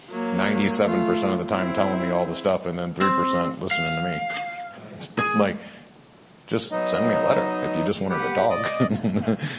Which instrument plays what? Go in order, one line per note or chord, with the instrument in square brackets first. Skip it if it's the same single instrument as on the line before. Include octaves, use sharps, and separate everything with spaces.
[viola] F#3 A#3
A3 F4
C4 E4
[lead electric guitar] C4
F5
G#4
[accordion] F#3 B3 D#4 D#5
G4 B4 F#5
D5 D#5